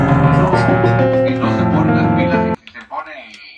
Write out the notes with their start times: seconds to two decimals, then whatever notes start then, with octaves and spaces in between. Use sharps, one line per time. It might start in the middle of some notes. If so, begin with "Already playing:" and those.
Already playing: F1 C#3
0.09 D#2
0.24 D#2
0.39 F#3
0.53 A#2
0.68 F#3
0.84 A#2
0.99 C4
1.13 C4
1.28 C4
1.43 A2
1.59 F2
1.73 D#3
1.88 A#3
2.04 F2
2.19 C4
2.33 A3